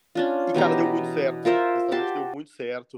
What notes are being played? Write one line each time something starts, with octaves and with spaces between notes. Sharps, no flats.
C#4 D4 F4
B2 E3 G4 A#5
F4 A#4 C5 E5
F#4 G4 A5 C6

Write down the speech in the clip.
e cara, deu muito certo. O restaurante deu muito certo.